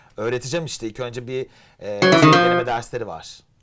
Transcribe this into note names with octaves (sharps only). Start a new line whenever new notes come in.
F#3
E3
D#3
F3